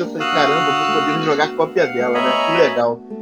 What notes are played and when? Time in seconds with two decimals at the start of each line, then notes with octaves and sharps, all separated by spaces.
0.20 F#4 F5 D#6 E6 F#6
1.77 F5 F#5
2.14 C#5 D#5 E5 G#5 A#5 B5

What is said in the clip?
Eu falei, caramba, vou poder jogar cópia dela, né? Que legal.